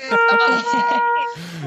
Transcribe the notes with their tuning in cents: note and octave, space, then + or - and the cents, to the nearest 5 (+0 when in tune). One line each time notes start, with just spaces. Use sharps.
A#4 -10
A#4 +35